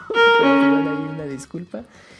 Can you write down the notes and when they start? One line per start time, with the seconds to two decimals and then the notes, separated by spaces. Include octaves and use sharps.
0.15 A#4
0.43 C#4